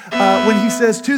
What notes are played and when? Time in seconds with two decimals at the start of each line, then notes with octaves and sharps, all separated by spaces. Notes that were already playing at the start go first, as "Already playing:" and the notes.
0.11 B3 E5